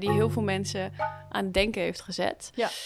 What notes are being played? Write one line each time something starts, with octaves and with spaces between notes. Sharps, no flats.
G2 D3 F4 G#5 C#6 A#6
D#5 G#5 A5 D#6 F#6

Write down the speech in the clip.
die heel veel mensen aan het denken heeft gezet. Ja.